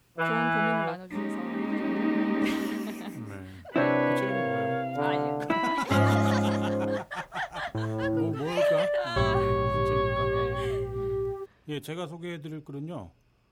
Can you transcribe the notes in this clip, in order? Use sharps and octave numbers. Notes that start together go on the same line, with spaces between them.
E3
G#3 A#3 C#4 D#4 G4
C3 C4 D4 E4 B4 C#5
A#4 F5
D3
E4 B5
G#2 F3 C#4
A2
D5
A#1 G#2 B2 G4 C#5